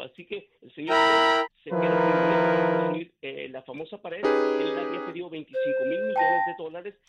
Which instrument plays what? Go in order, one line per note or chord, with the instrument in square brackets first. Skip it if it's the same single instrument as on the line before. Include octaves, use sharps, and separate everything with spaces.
[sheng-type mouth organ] E4 A#4 G5 [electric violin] A#5 B5
[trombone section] D#3 F3 E4 A#4 B4
[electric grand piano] C#4 D#4 G4 G#4 B4
[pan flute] C5
[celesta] G5 A5 A#6